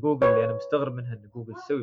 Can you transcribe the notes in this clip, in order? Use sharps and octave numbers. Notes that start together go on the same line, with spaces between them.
B4 C#5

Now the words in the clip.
جوجل اللي أنا مستغرب منها إن جوجل تسوي